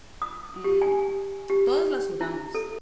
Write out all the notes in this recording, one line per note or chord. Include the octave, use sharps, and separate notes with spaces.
D#6
G4
G#5
G4
E4
A4